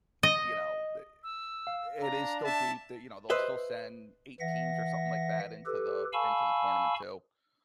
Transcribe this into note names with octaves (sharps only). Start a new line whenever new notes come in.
D#5
E6
F5
D4 A#5
E5 A5
B4 C5 D#5 E5
E3 E5 F#5 A#6
G4 A4 B4
F5 G#5 A5 B5 C#6 E6